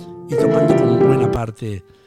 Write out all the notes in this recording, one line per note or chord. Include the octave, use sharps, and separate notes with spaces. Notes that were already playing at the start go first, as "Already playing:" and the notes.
Already playing: F3
A#4
C#3 E3 A3 A#3 A4
E4
F4
G3 G4
G3 G4